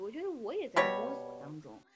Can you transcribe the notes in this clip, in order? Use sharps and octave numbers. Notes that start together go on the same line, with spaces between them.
B2 G3 C#5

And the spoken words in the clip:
我觉得我也在摸索当中。